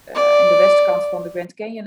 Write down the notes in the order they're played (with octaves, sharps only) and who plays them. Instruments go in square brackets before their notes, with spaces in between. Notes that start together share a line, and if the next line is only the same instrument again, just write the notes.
[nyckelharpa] D5